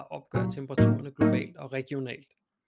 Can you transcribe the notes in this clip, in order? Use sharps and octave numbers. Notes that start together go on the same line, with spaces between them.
C2 A#2 F#3
A2 F#3 A#3 D#4
A2 F#3 A#3 D#4